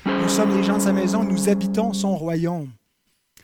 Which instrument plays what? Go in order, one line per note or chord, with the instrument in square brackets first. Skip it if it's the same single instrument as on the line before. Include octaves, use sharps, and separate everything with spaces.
[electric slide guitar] G3 C#4 G#4 C5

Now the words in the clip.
Nous sommes les gens de sa maison. Nous habitons son royaume.